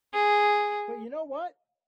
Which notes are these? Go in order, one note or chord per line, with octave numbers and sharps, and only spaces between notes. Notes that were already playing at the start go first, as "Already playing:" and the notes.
G#4